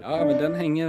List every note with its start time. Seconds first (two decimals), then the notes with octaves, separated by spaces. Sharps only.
0.11 D#4
0.18 D4